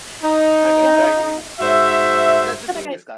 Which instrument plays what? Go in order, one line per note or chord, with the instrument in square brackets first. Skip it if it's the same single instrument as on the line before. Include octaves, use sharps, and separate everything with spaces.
[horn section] D#4
G#2 F#4 C5 E5